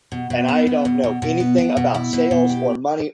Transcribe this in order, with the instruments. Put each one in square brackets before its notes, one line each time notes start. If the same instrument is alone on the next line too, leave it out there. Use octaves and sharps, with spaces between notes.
[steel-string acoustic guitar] B2
B2
B3
B3
B2
B2
B2
B3
B3
B2
E4
B2
B2
G4